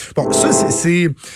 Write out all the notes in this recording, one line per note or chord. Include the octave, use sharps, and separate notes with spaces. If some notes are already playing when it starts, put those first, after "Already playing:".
A1 G#2 C3 E3 A3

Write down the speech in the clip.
Bon, ça, c'est-